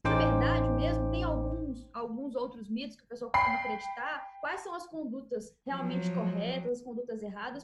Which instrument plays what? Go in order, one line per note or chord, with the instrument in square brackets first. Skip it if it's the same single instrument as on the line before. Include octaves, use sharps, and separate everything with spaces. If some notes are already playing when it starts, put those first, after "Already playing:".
[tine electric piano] A1 C#4 D#4 C5 G5 D6
[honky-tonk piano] G5 B5 C7
[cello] F3 F#3